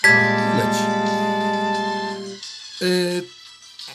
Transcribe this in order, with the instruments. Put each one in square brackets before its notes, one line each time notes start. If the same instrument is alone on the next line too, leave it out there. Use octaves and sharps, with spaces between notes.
[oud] A#2 G3 [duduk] G#3 [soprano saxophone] A5 [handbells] G#6 B6